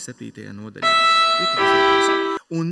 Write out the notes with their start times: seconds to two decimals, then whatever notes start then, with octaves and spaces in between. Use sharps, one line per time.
0.83 E5
1.58 E4 G4